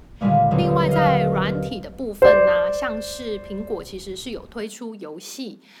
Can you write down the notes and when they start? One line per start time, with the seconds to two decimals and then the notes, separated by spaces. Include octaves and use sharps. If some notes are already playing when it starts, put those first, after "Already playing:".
0.21 A#2 D3 D#3 G3 G#3 A#3
0.51 D#2 B2 D3 F#3 C4
0.89 D#5 F5 F6
2.22 C5 D5